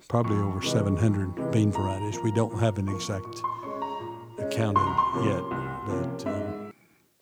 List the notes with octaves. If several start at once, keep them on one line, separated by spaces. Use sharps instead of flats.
F2 C#6
C3 E3 G#3
F2
C3 E3 G#3
A#2 A#5
F3 A#3
A#2
F3 A#3 C#6
A#2 C#6
C6
G#3 C#4 C#6
A#5
A#2
G#3 C#4
C2 C6
A#5
C6
C3 F3 A#3 C#4
C2
C3 F3 A#3 C#4
G#2 E5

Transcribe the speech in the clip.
Probably over 700 bean varieties. We don't have an exact accounting yet, but um,